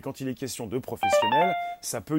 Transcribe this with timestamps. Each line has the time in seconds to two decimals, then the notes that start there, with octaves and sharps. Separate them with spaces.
1.03 G5
1.13 D5
1.22 A#5
1.32 A5
1.41 F5